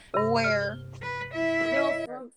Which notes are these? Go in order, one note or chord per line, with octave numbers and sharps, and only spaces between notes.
G2 C3
F6
B4
E4 E5
C#5 D#5